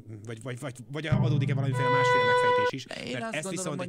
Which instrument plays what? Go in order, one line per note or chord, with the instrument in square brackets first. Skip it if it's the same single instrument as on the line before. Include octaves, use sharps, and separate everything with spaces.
[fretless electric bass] B2 D3 G3
[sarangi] B4